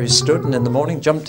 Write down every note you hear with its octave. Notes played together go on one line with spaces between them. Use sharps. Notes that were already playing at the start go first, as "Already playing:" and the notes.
Already playing: C3
B2 F#4
G4
B2
G#4
B2 A4
B4
B2
A#4
D#3 A4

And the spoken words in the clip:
he stood, and in the morning jumped